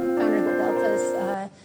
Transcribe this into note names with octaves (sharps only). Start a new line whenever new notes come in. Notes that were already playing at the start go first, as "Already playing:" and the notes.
Already playing: C4 F4
D4
C5
A#4
C5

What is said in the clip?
founder of the Deltas, uh,